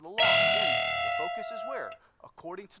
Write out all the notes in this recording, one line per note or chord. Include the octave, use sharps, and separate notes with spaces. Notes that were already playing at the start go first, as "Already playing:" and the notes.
E5 F5